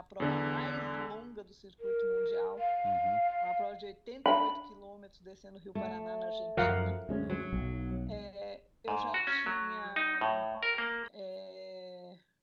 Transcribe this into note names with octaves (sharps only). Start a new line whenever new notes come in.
E2 D3
A#4
F5
D4 B5
A3
F#2 F3 F#3 A#4 F5 F#5
D2 G#3 C#4
F#3
B1
G#2
F#4
C#4
F#3
D#4
A2
A#4
A#3